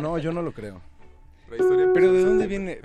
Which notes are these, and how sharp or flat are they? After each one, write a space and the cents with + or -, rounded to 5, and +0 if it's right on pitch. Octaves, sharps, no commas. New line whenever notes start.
F#4 -5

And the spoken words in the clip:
no, yo no lo creo. La historia Pero ¿de dónde viene?